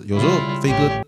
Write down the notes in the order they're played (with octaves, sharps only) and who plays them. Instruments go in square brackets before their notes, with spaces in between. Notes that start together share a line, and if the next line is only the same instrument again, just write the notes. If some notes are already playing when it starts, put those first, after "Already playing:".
[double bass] C#3 G3 [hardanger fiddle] E4 F4
[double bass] A1 [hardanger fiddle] G4 C#5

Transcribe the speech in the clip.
有时候飞哥